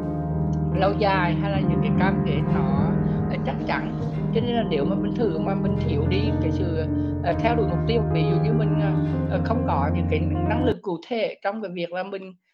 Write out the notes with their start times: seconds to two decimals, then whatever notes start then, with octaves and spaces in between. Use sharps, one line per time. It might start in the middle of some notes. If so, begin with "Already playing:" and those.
Already playing: D#2 D3 F3 G#3 D#4 G4
0.31 D#2 G3
0.72 D#3 F3
1.13 D#3 G3
1.53 D2 G3
1.63 F3
1.73 G3
1.85 G3
1.95 D2 F3
2.36 G#1 G3
2.46 F3
2.55 G3
2.68 A#3
2.77 G#1 G#3
3.18 G#1
3.60 D#3
4.00 G#1 A#3
4.16 G3
4.21 G#3
4.41 G#1 G3
4.62 F3
4.82 D#3 G3
5.23 D#3 G3
5.35 G#3
5.46 G3
5.64 F1 G#3
5.85 A#3
6.05 D3 D4
6.17 D4
6.26 D#4
6.46 D3
6.88 D3
7.28 D#2 D#4
7.63 G4
7.70 D#2 F4
8.10 D#2 G#4
8.24 G#4
8.31 G4
8.52 D#3 G4
8.64 D4
8.72 D#4
8.92 F2 D4
9.13 C4
9.33 F2 A#3
9.54 C4
9.75 F2
10.16 D#3
10.35 F4
10.46 D#4
10.57 D4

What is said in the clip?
lâu dài hay là những cái cam kết nó, uh, chắc chắn. Cho nên là nếu mà mình thử mà mình thiếu đi cái sự, uh, theo đuổi mục tiêu, ví dụ như mình, uh, không có những cái năng lực cụ thể trong cái việc là mình,